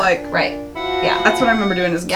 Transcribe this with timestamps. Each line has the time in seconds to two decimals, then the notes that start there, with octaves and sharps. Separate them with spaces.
0.12 A#2 D4
0.76 F3 E4 F#4 F#5